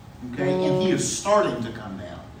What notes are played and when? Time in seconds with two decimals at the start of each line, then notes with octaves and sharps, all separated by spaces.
0.39 F#3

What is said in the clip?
okay, and He is starting to come down.